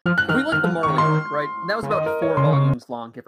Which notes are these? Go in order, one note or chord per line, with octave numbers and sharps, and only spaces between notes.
F3 F6
F#6
D#3 F6
D#3 F6
F3
D#3 C#6
C6
C#3
D#3 D#5
A#4
C#5
C#3 C6
D#3
C#3 C#6